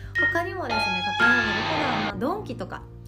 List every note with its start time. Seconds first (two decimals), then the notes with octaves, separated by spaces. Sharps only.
0.15 F4 A#6
0.71 G#5 A5 F6
1.20 D#2 F4 A5 F6 G#6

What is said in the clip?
他にもですね例えばどこだろうなドンキとか。